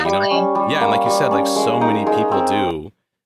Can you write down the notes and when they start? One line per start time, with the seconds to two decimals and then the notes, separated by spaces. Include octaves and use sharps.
0.05 G3
0.31 C#4
0.55 G3
0.81 A#3
1.06 G3
1.31 C#4
1.56 G#3
1.81 D#4
2.07 G#3
2.31 C4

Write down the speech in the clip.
You know, yeah, and like you said, like so many people do,